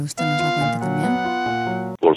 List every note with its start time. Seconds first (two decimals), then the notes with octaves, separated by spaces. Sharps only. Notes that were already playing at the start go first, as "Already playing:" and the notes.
0.18 B3 F5
0.39 F4
0.61 A#2
0.82 F#3 F#5
1.03 B3
1.25 F4
1.46 A#2
1.67 F#3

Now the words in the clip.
usted nos la cuente también. Por